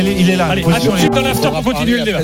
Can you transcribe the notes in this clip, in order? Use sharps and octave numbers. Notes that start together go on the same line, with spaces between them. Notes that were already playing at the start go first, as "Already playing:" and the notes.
Already playing: C3 E3 F#4
C3
E3
A#2 G4
A4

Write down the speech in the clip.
Il est là. Allez, dans l'after pour continuer le débat.